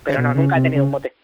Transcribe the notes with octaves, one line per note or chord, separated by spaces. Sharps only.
B2
C#3
C3
C#3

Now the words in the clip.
Pero Eh. no, nunca he tenido un mote.